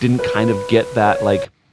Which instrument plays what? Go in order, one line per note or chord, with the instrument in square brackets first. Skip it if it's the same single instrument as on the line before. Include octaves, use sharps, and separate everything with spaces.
[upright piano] B4
C#5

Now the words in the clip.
didn't kind of get that like